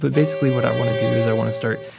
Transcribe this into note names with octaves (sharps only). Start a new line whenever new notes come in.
G4 C#5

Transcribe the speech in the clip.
But basically, what I want to do is I want to start